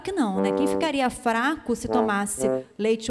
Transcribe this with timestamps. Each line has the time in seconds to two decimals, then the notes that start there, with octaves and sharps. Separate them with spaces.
0.36 G2
1.89 A2
2.40 C3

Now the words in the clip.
que não, né? Quem ficaria fraco se tomasse leite